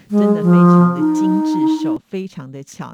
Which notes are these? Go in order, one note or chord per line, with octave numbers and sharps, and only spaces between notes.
G#3
F3
D#4